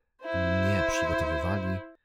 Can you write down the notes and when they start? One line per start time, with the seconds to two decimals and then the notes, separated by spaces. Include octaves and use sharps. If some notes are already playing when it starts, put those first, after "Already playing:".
0.23 E4 C5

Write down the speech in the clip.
nie przygotowywali,